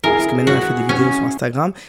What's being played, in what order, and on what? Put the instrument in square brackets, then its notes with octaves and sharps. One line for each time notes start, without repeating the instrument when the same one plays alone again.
[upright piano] E4 G#4 [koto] A#4
[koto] F#4
C#4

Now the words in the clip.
puisque maintenant elle fait des vidéos sur Instagram,